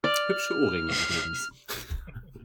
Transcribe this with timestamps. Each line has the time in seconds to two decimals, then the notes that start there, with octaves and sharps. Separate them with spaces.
0.04 D5 F6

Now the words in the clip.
Hübsche Ohrringe übrigens.